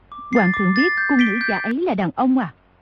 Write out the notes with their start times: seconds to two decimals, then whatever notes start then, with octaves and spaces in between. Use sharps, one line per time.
0.12 D6
0.33 A6 C7
0.54 D6
0.76 A6 C7
0.98 G6
1.19 B6 D7 G7
1.41 G6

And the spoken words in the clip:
Hoàng thượng biết cung nữ già ấy là đàn ông à?